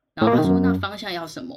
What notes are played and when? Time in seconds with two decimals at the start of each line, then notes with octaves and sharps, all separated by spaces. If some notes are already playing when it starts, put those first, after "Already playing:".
0.21 A2
0.27 A#3
0.33 B2
0.38 D#3
0.44 F#2